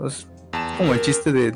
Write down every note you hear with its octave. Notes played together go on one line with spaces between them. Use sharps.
E2 A5 E7
A#4